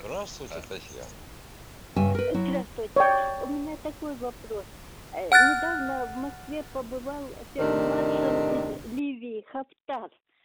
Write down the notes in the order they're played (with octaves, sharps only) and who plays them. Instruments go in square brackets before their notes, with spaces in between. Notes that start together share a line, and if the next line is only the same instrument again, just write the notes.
[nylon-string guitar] G2 C#3 G3 E5 G#5
A#4 B4
F#3 E4
[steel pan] C#5 D5 G5
[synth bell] F#5 F6 F#6 A6
[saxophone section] A2 C3 D#3 D4